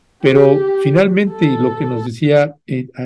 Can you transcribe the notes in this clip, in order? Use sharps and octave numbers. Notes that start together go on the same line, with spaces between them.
G4
A4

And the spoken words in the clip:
Pero finalmente, y lo que nos decía eh,